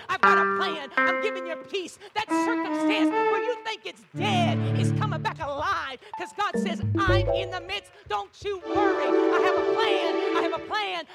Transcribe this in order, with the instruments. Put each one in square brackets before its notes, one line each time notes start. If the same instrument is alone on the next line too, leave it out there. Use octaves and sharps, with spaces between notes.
[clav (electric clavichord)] G3
C4
[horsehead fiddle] E4
D#4
A4
[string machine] A2 D3
[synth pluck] A5
G3 A3 A#4 A6
G#2
E4
G1 G#2 F4 C#5 A5 C#7
B4 C#5 E5 G5
[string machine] E4 F#4 G4 A4 D5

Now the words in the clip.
I've got a plan. I'm giving you peace. That circumstance where you think it's dead is coming back alive because God says, I'm in the midst. Don't you worry. I have a plan. I have a plan.